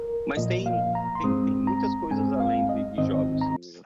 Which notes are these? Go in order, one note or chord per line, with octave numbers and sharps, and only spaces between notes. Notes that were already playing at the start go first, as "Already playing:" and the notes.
Already playing: A#4
A#2 F3 A#3 D#5
F5
A#5
C6
G#2 G#3 C4 D#6
A#5
G#2 G#3 C4 G#5
F5
D#5
G#2 D#3 C4 D#5
A#5